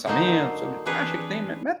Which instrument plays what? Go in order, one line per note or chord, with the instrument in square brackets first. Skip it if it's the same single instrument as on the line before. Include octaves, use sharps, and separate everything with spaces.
[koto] D3 F#3 A#3 D#4 A4 C5
E3 C4 D4 G#4 B4 C#5